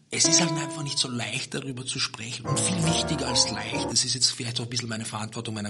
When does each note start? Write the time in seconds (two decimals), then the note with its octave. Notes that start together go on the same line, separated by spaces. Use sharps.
0.25 E4
2.44 D1 A2 E3 C#4 C6
2.83 D#1 D#2 E4 D5 A#5 F6
3.26 C4 G#5 A#5 B5
3.46 D#2
3.71 D#1 E3 C#4 D4 A#5